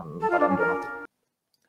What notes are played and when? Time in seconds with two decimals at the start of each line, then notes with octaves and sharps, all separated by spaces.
0.20 A4
0.30 F4
0.39 D4
0.49 C#4
0.58 A#4